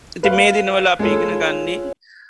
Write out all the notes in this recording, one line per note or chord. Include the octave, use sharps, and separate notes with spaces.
B4 F5
G#3 F4 A4 C#5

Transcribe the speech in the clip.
ඇති මේ දිනවල අපි ඉගෙන ගන්නේ